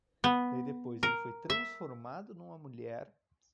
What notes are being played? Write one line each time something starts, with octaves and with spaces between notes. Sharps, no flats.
B3
A#4
E5